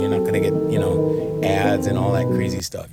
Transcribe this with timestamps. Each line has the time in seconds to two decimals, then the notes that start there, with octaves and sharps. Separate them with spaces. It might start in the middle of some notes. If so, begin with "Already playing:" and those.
Already playing: C4 A4
0.11 F#3
0.32 D#3
0.54 D#3
0.76 D#3 B4
0.97 D#3
1.19 D#3
1.41 D#3
1.63 C4 C5
1.85 B2
2.07 B2 B4
2.29 F#3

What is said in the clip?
You're not going to get, you know, ads and all that crazy stuff.